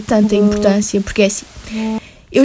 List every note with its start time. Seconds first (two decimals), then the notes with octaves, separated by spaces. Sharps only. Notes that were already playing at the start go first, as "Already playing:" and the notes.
0.20 A3
0.29 G#3
1.70 A3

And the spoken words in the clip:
tanta importância, porque é assim, eu